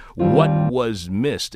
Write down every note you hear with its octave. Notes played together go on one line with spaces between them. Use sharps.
D#2 D#3 G3 C4 F4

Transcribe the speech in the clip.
What was missed?